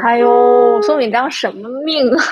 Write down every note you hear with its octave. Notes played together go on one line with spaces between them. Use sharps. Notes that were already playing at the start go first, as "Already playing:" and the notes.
G#4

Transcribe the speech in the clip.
哎呦，宋引章什么命啊！